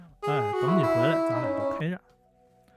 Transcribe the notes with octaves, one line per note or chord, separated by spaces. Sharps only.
G#4
F#4
E4
E4
D#4
C#4
C#4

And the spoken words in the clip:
哎，等你回来，咱俩就开战。